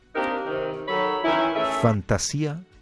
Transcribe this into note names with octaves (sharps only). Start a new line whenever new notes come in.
A#3 C4 D4 D#4 G4 A#4
C3 D#3
D#3 F#3 A4 C#5 B5
D#3 E3 C#4 E4
A3 C#4 G#4 A4 E5